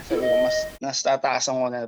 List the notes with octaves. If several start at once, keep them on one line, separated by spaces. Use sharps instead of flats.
E4
A4
D#5